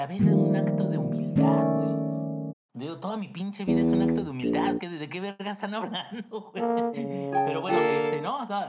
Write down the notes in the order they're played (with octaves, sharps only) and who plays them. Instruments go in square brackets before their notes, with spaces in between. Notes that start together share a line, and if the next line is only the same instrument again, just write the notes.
[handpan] D#3 F3 G3 A3 A#3
D#3 A3 C#4 D5
[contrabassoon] E2
A#1
[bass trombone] A#3 [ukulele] A4 A5
[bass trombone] C#3
[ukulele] G#4 G5 A5
[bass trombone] D3 [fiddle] A#3 A4 [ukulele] F4 G4 F5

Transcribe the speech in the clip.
a ver, un acto de humildad, güey. Digo, toda mi pinche vida es un acto de humildad. ¿qué- ¿De qué verga están hablando? Pero bueno, este, no,